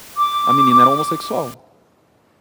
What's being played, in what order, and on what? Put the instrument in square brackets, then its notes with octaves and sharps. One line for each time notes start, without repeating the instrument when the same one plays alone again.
[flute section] D6